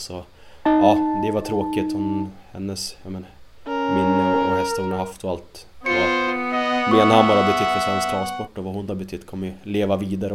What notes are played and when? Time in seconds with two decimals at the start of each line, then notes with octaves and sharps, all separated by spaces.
0.65 D#4 A5
3.68 C#4 A#4
5.86 B3 F4 C5 C#7
6.53 D#5 F#5
6.91 E5 C#6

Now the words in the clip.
Så ja, det var tråkigt. Hon, hennes men, minne och, och hästar hon har haft och allt vad Menhammar har betytt för svensk travsport och vad hon har betytt kommer ju leva vidare